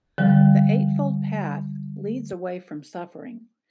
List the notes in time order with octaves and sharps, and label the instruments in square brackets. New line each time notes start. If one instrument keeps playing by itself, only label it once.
[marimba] D3 F3 G3